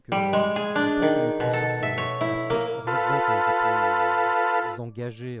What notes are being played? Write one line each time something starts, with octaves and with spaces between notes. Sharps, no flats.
G3
G#3
G#4
D4
D#3
B2
A4
E5
C#5
E4
A#3
F4 A4 B4